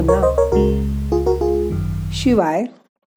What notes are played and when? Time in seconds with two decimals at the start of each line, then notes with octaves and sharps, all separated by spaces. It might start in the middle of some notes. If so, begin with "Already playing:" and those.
Already playing: C#2 C3
0.08 A#4 C#5
0.23 C5 D#5
0.38 A#4 C#5
0.52 C#2 C#3 G#3 F#4 A#4
1.12 F4 G#4
1.26 F#4 A#4
1.41 F4 G#4
1.70 G#1 F#2 D#3